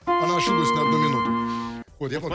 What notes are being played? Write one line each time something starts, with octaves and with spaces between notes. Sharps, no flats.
F4 C6
A#3
A#2
A#2